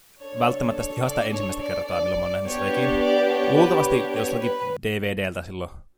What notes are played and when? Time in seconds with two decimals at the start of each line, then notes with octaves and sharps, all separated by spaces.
0.20 D4 A4 C#5
0.76 C#5
1.03 D5
1.33 C#5
1.60 D5
1.88 D5
2.44 B3 D4 G4 C#5
3.00 D5
3.29 C#5
3.57 B4
3.85 C#5
4.12 C#5
4.40 B4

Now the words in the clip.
välttämättä ihan sitä ensimmäistä kertaa, milloin mä oon nähnyt Shrekin. Luultavasti jostakin DVDltä silloin,